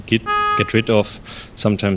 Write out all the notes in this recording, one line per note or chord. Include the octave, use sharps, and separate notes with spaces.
G#4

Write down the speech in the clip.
get get rid of sometime